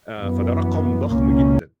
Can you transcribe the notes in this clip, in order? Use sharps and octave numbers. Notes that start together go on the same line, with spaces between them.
F#2 E3 B3
C#2 B2 A#3 C#4